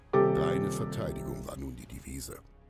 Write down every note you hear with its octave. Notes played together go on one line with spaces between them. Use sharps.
D#1 C3 G4 A4 D6